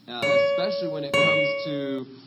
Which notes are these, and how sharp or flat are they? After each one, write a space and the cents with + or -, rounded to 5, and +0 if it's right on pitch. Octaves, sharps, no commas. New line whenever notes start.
C#5 +25
C#5 +15